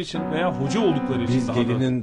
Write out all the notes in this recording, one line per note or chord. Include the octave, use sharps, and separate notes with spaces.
F#2 F#3 B3
C4
B3
C4